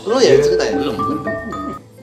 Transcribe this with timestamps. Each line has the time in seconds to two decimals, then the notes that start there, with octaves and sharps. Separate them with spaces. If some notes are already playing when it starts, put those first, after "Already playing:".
0.10 C#5
0.31 A4
0.52 C#5
0.73 C#4
0.99 D6
1.27 E5
1.52 D#6